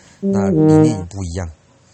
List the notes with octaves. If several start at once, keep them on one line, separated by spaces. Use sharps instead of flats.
G3
D#3